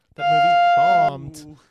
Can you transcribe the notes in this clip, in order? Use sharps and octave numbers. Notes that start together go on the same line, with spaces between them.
F5